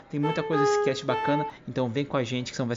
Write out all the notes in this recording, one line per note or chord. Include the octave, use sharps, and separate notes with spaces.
A4
G#4
A4